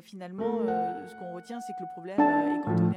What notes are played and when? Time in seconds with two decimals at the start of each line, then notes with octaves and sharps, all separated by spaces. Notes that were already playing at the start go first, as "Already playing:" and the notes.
0.38 A3 A#4
0.68 F#5
2.18 D4 A5
2.67 A2 F3